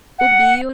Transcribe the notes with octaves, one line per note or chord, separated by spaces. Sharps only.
F#5